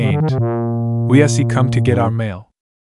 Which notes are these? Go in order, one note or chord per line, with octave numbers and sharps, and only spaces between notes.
C3
D3
D#3
C3
A#2
G2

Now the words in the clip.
ain't. We essie come to get our mail.